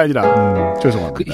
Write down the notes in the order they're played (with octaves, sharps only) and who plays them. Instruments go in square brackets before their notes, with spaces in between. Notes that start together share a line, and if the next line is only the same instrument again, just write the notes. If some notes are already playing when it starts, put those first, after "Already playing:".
[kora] A#3 C#4 G#4 [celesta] B4
[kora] E3 G3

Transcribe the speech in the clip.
아니라 음. 그 죄송합니다.